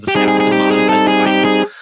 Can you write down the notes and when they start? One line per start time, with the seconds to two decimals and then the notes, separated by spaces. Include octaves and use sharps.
0.08 G4
0.15 G3 C4 D#4 G#4
0.28 G#4
0.40 G#4
0.52 G4
0.71 G#4
0.89 A4
1.08 G#4
1.27 G4
1.45 G#4